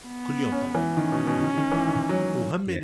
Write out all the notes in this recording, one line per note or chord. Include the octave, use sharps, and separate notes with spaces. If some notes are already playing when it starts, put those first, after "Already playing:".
B3
C#4
E3
D#3 C#4
B2
B2
D#3
D#3
E3
D#3
F#3